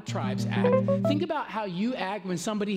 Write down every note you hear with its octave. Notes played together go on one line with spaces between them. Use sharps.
A#2
G3
A#2
G3
B4
A#2 C5
G3 C#5
A#2 E5